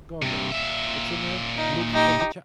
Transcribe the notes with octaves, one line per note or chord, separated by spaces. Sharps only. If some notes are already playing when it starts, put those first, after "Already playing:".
G2 C3
A#2 E5
D#4
D#4 G4